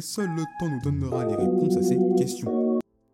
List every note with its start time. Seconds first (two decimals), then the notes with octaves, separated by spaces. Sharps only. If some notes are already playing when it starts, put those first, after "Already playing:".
0.20 G#5
0.82 F2 C#3
1.12 F4 G4 A4 D#5
1.38 F#3 G3 B3 F4 F#4
2.46 A#3 D#4 F#4 C#5